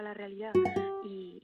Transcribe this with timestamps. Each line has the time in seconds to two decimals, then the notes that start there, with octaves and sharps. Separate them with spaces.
0.55 F#4
0.65 F#5
0.76 G4